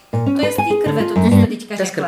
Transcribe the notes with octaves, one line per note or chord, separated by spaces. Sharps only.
A#2
C#4
B4
G#5
G#4
D3
F4
F#2
G2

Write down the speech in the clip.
To je z té krve, to, co jste mhm, teďka řekla.